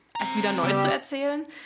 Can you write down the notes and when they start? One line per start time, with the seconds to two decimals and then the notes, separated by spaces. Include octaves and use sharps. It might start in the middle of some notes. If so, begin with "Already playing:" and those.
0.15 C4 A#5
0.63 C#3 G3 B3 G4 E6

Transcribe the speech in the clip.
es wieder neu zu erzählen.